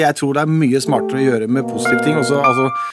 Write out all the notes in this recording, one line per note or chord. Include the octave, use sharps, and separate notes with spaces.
A3 G4
B2 A#3
F5
D6